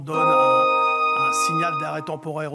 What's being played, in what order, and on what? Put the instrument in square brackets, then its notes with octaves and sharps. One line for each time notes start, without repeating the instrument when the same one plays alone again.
[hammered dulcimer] D#3 C4 D#4 [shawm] D#6